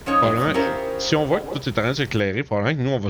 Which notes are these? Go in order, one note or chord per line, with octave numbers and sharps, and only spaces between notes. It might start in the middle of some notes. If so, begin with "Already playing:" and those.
F3 C#4 D#4 C#5 D#5
C#4 E4 F4 G4 A#4 C5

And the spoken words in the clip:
Probablement. Si on voit que tout est en train de s'éclairer, probablement que nous, on va